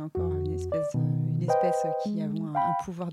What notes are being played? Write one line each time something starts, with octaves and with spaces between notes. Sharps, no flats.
F2 F#4
D5
B2 D#3
B4 C5 D#5 G5
G#3
F5 G5 B5